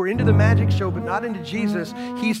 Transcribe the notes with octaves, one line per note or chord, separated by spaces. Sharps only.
G1
F#2
A#3
G#3
B3